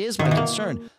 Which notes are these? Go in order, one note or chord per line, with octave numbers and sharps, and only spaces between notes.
D#3
B2
E3
A#3